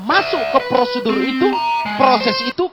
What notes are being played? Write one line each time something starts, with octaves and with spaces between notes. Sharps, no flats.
D5 E5
B4
C4
E5 A#5
G#3
C5